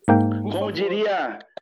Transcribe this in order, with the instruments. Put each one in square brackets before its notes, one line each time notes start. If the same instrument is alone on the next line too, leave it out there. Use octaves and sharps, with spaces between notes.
[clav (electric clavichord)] G#2 A#3 G5